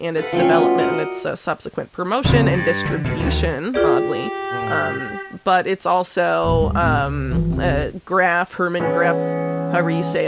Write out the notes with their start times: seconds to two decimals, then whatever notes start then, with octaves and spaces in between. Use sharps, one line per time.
0.17 A4 B4 F5 F#5
0.33 F3 A3 C4 C#4
0.49 B2 B3 F4 F#4
0.78 A#4 D5 D#5 F#5
2.24 D#1 C#3 F3 C4
2.53 G2
2.85 D3
3.04 B2
3.20 D2 D#3 E3
3.74 F4 G4 G#4 D5
6.44 F#1 E2 A#2
6.58 D1 G2 G#3
6.81 G#1 F2 A2 C3
6.98 C#2
7.31 G1 E3 F3
7.50 F1 C#2 C3
8.80 E3 G#3 B3 C#4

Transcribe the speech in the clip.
and its development and its uh, subsequent promotion and distribution, oddly. Mm-hmm. Um, but it's also um, uh, Graf, Herman Graf, however you say